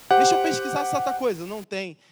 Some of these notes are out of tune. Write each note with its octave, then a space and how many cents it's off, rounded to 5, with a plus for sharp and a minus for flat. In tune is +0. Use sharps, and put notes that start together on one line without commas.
G4 +0 C5 +0 F#5 +0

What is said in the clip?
Deixa eu pesquisar certa coisa, não tem.